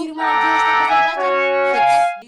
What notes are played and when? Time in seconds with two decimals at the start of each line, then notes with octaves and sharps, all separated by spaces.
0.19 A4 E5 F#5 G5 A#5 D6
0.88 E5 G#5
1.17 C#4 F#4 C#5
1.73 F5 G#5